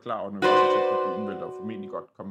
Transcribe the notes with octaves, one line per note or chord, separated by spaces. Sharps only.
F#4 B4 C5 D5